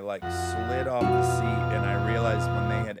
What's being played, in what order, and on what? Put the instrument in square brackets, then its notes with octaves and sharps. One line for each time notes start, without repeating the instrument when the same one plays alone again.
[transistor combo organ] F2 F#4
[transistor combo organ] F2 B2 F5 [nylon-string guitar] F#4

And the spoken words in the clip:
like slid off the seat. And I realized when they had